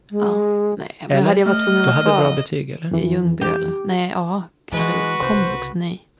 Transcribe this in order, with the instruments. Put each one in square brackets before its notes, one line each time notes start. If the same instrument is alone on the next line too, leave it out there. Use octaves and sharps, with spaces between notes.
[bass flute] G#3
[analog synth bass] A3 [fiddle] D#5 [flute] F6
[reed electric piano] F2 E3
[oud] G4
[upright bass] E3 [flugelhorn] G#3 [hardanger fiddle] F#4 B4
[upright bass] C2 C#3 [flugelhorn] C5